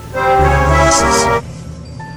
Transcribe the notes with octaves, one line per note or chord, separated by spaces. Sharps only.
G3 C4 C5
C#3 C#4 C#5
C#4 E4 E5
G3 A#3 A#4
G3